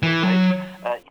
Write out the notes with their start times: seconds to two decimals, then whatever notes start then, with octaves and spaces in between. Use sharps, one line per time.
0.03 E3
0.23 F#3